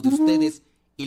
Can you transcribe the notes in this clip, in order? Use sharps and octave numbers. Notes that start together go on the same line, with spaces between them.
C4
C#4
D#4